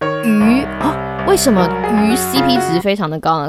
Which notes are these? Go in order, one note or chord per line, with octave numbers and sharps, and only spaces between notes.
D#3 C#5
C2
C3
C2
F#3 A#4
G#4
F#2
F#4
C#3 F4
F#4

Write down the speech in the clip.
鱼哦。为什么鱼 CP 值非常的高呢？